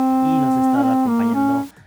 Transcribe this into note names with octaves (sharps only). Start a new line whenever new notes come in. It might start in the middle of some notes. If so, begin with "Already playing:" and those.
Already playing: C4
C#4
C4
A#3
C#4